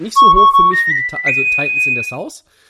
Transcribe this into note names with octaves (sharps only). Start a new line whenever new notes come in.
C#6
C#6
C#6
A#6
B6
D#7
D#7